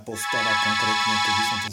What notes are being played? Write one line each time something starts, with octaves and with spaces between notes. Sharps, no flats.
G#5 B5 C#6 E6 G#6 A6